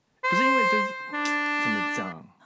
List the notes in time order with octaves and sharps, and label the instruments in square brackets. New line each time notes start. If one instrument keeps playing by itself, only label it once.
[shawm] C5
D4